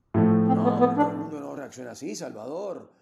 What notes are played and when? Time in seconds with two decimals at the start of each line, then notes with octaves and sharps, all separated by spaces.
0.14 A2 F3 A3
0.48 C4
0.63 B3
0.80 B3
0.97 D4